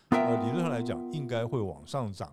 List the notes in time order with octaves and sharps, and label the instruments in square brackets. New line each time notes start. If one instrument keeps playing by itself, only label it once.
[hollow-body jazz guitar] B3 F4 A#4 E5 G5